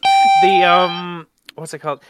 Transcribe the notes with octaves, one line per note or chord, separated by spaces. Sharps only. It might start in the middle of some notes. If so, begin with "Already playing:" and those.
G5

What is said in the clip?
the um, what's it called?